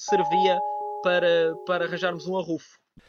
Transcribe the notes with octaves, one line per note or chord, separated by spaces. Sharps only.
D5 G#5
A5
G#4 G#5
D5
G#4
D5
G#4
F#4
F#4
A4